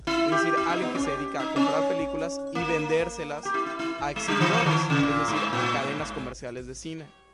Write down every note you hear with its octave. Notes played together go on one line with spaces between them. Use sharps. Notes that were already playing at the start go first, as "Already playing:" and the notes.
E4
G4
E4
D#4
B3
C#4
G4
D#4
C#4
A#3
G4
E4
E4
E4
G#3
G3
E3
E3
D#3
C#3
A#2
G#2
A#2
G#2
G#2